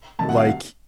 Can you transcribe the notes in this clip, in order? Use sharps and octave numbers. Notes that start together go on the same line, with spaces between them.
C2 C3 D#3 F#3 A3 A5
F#5
F5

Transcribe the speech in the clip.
like,